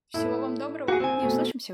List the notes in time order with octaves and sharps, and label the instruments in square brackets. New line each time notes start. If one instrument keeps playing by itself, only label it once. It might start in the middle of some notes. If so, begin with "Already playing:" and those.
[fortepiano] A2 E4
[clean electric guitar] F#4 G#4
[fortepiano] C2 [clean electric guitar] C4 G#5
[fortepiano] B2 A3